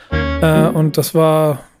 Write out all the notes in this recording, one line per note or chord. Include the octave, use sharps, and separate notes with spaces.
D#2 A#3 C#4
D#3 F#3 A3